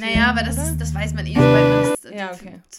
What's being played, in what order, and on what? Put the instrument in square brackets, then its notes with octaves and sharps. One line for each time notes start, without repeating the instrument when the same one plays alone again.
[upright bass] D#2 [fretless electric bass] A3
[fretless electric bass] C3 B3 [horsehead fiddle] D4 B4